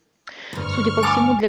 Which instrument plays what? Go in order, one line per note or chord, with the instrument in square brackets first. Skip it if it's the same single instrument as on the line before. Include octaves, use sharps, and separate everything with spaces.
[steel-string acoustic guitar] D2 G2 [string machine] C#6 F6
[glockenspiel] G#5 F7 [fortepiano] A5 D6